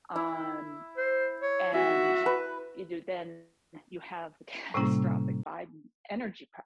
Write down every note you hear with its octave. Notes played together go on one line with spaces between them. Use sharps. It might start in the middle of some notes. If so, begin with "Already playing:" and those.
E4
C5
C#5
F#4 E5
B4
A2 C3 G3 A#3 C#4 E4